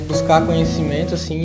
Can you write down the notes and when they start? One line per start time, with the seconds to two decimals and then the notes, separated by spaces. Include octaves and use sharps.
0.13 E3 C#5
0.38 A2
0.65 B3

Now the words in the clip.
buscar conhecimento, assim,